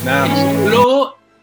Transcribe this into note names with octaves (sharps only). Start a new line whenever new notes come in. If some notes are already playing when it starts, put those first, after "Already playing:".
Already playing: G#2 E3 G#3
C#4